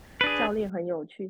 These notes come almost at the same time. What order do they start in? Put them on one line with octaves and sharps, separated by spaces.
B4 D4 G#4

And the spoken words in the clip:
教练很有趣。